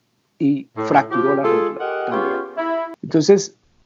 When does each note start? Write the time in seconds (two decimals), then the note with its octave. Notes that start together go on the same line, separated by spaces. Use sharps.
0.76 A2
1.11 F3 G4
1.44 G#3 F4 G#4 A4
1.80 G4 G#4 A#4 D#5 F#5
2.11 B3 C#4 F4 G4 G#4 C#5
2.57 E4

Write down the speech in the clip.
y fracturó la rótula también. Entonces,